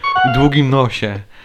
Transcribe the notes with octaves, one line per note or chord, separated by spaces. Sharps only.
C#6
F#5
F5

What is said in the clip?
i długim nosie